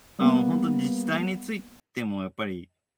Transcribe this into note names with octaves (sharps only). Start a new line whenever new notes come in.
G3 A#3 B3